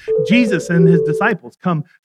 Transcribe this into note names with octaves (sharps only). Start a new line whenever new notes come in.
A4
B4
C#5
B4
F#4
G4
A4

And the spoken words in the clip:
Jesus and his disciples come